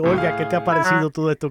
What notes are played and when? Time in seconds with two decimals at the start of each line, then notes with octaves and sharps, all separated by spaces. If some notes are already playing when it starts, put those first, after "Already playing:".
0.03 C#2 A2 C3
0.18 A2 G#4 F5
0.71 E4 E6 G#6
0.84 F#3